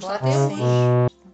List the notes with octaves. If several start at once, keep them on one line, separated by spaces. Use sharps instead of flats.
C3
C#3
B2